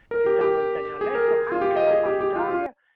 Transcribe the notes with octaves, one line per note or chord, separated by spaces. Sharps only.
A#4
G4
G4
G#4
A#4
G#4
F4
G4
D#5
G#4
G4
G4
F4
F4